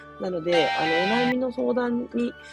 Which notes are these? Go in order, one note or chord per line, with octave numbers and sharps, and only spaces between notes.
F5 G5 A#5
E3 B4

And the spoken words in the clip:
なので、あの、お悩みの相談に、